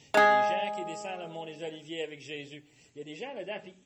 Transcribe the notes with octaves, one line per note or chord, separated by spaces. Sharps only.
G#3 G#4